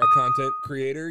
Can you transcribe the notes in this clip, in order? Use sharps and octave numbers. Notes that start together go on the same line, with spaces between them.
D#6